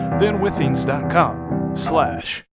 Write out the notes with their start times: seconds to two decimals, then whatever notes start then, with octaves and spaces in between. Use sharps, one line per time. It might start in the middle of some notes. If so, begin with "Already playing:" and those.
Already playing: E2 C3 E3 G3 F5
0.11 E2
0.56 C3 E3 G3
1.03 E2
1.48 C3 E3 G3
1.86 F5
1.93 E2 F#5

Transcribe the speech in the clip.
than withings.com slash